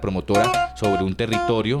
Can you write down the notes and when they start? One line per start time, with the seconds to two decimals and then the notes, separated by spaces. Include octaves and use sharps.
0.35 F4
0.44 F#4
0.54 F4
0.84 F4
1.33 F4